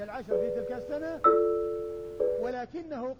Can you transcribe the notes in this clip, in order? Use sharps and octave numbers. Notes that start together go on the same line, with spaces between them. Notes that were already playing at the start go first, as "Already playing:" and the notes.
G#4 B4 D5
F4 A4 D5 E6
G#4 B4 D5